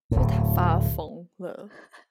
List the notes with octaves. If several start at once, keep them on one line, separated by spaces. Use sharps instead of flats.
D1 A2